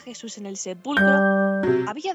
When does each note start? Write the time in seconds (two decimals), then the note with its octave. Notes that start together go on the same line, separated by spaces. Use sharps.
0.97 G3 G6
1.63 C3 F#3